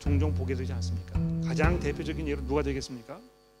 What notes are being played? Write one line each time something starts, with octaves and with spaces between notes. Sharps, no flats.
F2
E3
C#2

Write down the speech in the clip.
종종 보게 되지 않습니까? 가장 대표적인 예로 누가 되겠습니까?